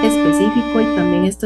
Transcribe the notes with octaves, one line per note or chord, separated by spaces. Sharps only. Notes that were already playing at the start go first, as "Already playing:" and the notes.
Already playing: D4
D4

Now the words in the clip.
específico y también esto